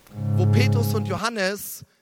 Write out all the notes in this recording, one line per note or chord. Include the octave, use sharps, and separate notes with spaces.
G#2 C#3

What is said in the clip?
wo Petrus und Johannes